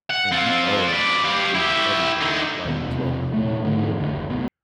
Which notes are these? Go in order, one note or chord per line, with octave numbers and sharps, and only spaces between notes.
F#5
C4 F4
B4 D5
G4 F5
E4 G4
D3 D#4
D#2 B2
E1 C3
A#2 A3
G#2 D3 E3
F#1 D2
C2 B2